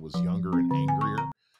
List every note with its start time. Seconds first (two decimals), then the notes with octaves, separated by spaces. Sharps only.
0.14 F3
0.53 C4
0.71 D3
0.88 G#5
1.01 C#6
1.18 A#5